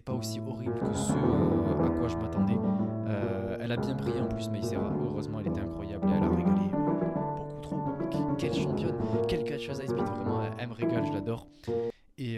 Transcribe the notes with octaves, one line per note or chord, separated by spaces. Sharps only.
A2
A#2
C#2 C#3
C#2 C#3
D2 D3
E2 E3
D2 D3
E2 E3
E2 E3
D2 D3
E2 E3
G2 G3
A2 A3
G2 G3
A2
A#2
C#2 C#3
A#2
A2
A#2
C#2 C#3
D2 D3
E2 E3
G2 G3
D3 D4
E2 E3
F2 F3
G2 G3
D3 D4
E3 E4
E3 E4
D3 D4
D3 D4
C#3 C#4
E3 E4
D3 D4
C#3 C#4
A#2 A#3
E3
D2 D3
C#2 C#3
A#2
A2 A3
A#2 A#3
C#3 C#4
A#2 A#3
G2 G3
A2 A3
E3 E4
D3 D4
A#2 A#3